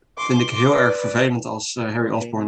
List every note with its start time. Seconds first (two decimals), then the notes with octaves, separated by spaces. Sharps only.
0.18 C6 D6
0.73 B4 D5